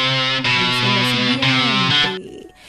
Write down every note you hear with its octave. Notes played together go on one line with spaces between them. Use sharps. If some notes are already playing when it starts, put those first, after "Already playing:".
Already playing: C3
B2
C3
D3